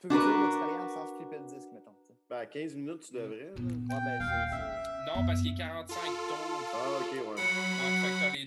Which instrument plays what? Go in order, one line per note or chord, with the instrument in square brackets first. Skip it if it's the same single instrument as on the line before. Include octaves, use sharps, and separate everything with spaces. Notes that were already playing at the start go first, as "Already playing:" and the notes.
[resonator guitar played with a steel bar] D4 F#4 A#4 B4
[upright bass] A#2 B3
[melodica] G5
[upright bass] D#1 [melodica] F5 G5
[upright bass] C#4 [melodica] E5
[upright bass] F#2 B3
[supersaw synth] F4 A4
[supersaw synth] F#3 B5 [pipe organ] F#5